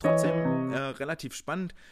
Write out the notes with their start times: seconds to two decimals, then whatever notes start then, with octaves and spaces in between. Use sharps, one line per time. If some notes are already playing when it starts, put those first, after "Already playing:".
0.04 E3 C#5 D#5
0.24 E3
0.45 C3